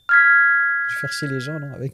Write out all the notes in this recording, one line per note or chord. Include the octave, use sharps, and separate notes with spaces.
F6 G#6 B6